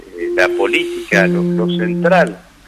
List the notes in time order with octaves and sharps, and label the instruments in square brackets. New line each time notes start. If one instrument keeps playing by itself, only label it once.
[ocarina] F4
[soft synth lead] F3 [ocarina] F4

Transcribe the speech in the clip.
eh, la política, lo, central